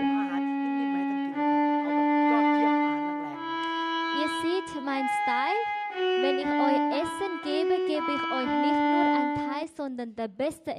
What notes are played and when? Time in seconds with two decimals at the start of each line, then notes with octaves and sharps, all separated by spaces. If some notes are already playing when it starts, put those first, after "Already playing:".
Already playing: C#4
0.31 C#4
1.34 D4
1.84 D4
3.36 E4
4.90 G#4
5.92 F#4
6.43 D4
6.94 E4
7.45 F#4
7.96 E4
8.47 D4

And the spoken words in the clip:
อาหารนิ่มๆมาให้ท่านกินหรอกครับ เอาแบบยอดเยี่ยมอาหารแรงๆนั้น Ihr seht mein Style. Wenn ich euch Essen gebe, gebe ich euch nicht nur ein Teil, sondern das beste